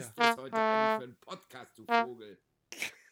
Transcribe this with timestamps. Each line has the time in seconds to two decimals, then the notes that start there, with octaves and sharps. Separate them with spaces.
0.20 A#3
0.54 A3
1.90 A#3